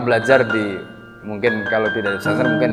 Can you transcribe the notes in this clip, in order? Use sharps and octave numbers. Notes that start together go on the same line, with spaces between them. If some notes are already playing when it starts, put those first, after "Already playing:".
Already playing: A#2
G6
G6
F6
F6
G#6
G6
G6
F6
D#3 G#3 D#4 F6
G6